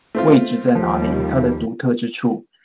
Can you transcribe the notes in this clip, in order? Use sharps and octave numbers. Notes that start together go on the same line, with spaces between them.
A3 C4 F4
D#2 F3 G3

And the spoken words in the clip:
位置在哪里？它的独特之处，